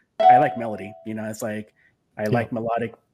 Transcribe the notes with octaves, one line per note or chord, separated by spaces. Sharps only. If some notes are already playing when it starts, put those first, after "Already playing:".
E5 F#5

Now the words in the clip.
i like melody you know it's like i yeah. like melodic